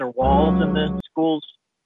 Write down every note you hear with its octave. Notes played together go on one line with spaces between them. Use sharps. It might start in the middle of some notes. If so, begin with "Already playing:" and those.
C#2 F#3